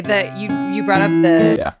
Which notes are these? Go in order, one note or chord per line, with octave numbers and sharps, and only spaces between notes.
C3
C#4
E3
A3